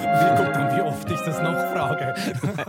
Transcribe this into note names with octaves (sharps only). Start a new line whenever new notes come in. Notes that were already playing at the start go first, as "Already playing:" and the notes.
Already playing: D#3 G#3 C#4 F5
F#3 C4 D#5
F5
F5